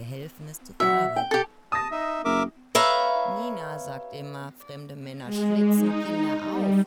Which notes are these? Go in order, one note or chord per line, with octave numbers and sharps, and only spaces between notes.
F#3 F#4 E5
G5
G4 A4
A5 D#6 A#6
D#4 E5
F#1 A#4 E5 D6
B4 C#5 E5 F5 A#5
G#3
D#4
G3